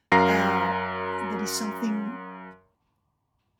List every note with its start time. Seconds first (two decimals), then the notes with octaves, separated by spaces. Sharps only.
0.12 F#2 A#4 F5 A#5 A#6 C7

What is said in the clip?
uh, there is something